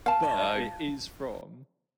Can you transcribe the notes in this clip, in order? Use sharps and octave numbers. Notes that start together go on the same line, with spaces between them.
F5 A5